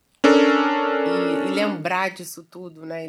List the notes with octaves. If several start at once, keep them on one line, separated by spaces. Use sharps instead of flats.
C#4 D4 A4 A#4